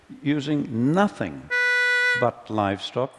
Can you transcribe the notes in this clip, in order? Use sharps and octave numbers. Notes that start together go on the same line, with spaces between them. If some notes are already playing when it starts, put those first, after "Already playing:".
B4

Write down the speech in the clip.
using nothing but livestock